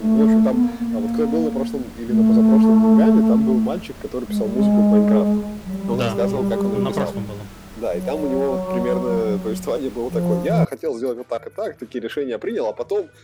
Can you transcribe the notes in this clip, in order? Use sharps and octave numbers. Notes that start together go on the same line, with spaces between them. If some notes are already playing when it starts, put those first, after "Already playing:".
Already playing: A3
B3
A#3
A3
G#3
G3
G#3
F#3
G3
F#3
F3
E3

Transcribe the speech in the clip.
Ну, в общем, там, а вот кто был на прошлом или на позапрошлом DevGAMM е, там был мальчик, который писал музыку к Майнкрафту. Он да, рассказывал, как он ее На писал. прошлом было. Да, и там у него вот примерно повествование было такое. Я хотел сделать вот так и так, такие решения принял, а потом